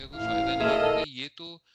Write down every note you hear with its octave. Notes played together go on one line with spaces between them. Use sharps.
A1 E4 F5
A#2 G#4 A4 D#5 E5